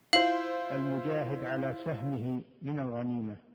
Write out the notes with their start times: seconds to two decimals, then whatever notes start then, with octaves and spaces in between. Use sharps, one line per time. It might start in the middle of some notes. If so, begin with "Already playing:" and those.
0.13 E4 F4 C5 F5 F#7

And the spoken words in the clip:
المجاهد على سهمه من الغنيمة